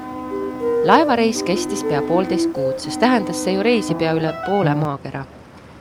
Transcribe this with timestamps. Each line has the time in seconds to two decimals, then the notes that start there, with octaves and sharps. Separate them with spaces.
0.31 G4
0.60 A#4
0.99 D5
1.14 B3
1.34 G4
1.49 F4
1.68 G4
1.82 A4
2.08 E4
2.26 E4
2.54 C5
3.89 E3
4.28 E5
4.43 F#5
4.63 D3